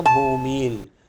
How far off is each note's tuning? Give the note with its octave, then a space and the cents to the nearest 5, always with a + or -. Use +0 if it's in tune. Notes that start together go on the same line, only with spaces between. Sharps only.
A5 -20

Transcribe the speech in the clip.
ഭൂമിയിൽ